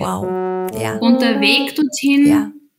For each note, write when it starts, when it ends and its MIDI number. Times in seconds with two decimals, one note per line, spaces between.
0.22 0.66 54
0.71 0.97 45
1.03 1.32 60
1.35 1.64 61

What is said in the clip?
Wow. Ja. Und der Weg dorthin ja.